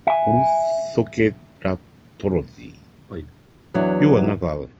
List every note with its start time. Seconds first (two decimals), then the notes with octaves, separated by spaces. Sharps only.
0.07 E5 G#5
3.74 E2 E3 F#3 D4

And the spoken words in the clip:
オルソケラトロジー。はい。要はなんか、